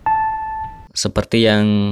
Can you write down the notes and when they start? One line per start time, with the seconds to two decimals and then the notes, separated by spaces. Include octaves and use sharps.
0.06 A5